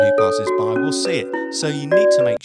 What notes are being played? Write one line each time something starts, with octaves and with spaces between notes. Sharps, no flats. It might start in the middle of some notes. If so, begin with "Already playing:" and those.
Already playing: D4 C#5
A4
F#4
C#4
B4
E4
C#4
F#4 D5
B4